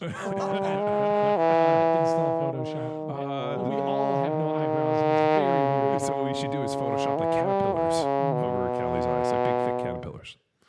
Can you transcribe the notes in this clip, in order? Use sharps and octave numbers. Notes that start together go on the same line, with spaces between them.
G3
G#3
E3
D#3
C#3
B2
C#3
D#3
C#3
C#3
E3
G3
E3
C#3
B2